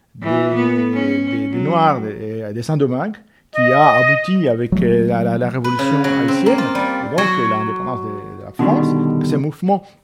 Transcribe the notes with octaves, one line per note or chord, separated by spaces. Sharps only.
E3
B3
C#4
F#3
D#5
F#3 A3
B4
C#3
F#3
C4
A#3
F4
G3
F#3
B2 D3 D#3 G3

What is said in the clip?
des, des, Noirs des Saint-Domingue, qui a abouti avec euh, la, révolution haïtienne et donc l'indépendance de, de, la France. Donc, ce mouvement